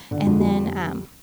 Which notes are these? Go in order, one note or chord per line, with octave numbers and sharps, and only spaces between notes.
D3
F2
G3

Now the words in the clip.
and then um,